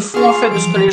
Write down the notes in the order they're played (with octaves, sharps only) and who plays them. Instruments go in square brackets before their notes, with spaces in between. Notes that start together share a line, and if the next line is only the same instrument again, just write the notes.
[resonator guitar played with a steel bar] F4 G#4 [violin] C#6 F6
[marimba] E3 F3 G3 [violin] D7 F7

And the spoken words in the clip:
fous en fait de ce que les